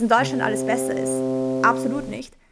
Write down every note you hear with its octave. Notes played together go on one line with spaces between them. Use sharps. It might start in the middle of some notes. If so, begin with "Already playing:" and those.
C3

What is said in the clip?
in Deutschland alles besser ist. Absolut nicht.